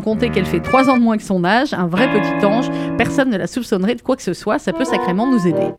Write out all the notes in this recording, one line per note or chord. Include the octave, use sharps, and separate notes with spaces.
D#2
D5
E3 C#4 D4 F4
E4
B3 F4 A#4 B4
F4
A#2 D#3 G3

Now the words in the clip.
compter qu'elle fait trois ans de moins que son âge, un vrai petit ange. Personne ne la soupçonnerait de quoi que ce soit. Ça peut sacrément nous aider.